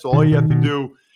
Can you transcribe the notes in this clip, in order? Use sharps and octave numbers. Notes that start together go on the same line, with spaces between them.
B2 D#3
B2
B2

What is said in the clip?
So all you have to do